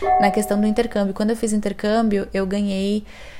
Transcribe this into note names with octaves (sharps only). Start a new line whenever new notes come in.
G4 D#5 F#5